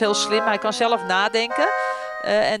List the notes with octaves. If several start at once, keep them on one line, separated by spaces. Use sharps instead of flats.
G#3 C#4 G#4
C5 E5 G#5
B3
A#4 G5
C5 D#5 F#5
D#5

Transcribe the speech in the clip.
heel slim, hij kan zelf nadenken. en